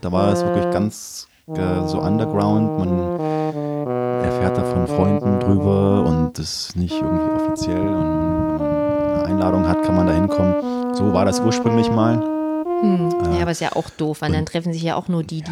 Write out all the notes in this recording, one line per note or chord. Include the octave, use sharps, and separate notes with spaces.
F3
D#3
F3
D#3
D3
B2
D3
B2
D3
B3
D#4
D#4
D4
D#4
D4
B3
B3
A#3
D#4
F4
F4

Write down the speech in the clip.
Da war es wirklich ganz äh, so underground. Man erfährt da von Freunden drüber und das ist nicht irgendwie offiziell und nur wenn man eine Einladung hat, kann man da hinkommen. So war das ursprünglich mal. Hm. Ja, aber ist ja auch doof, weil dann treffen sich ja auch nur die, die